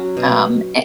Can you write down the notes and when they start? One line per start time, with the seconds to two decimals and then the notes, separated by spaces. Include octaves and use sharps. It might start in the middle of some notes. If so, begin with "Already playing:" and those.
Already playing: F#3 C#4
0.17 B2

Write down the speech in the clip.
um,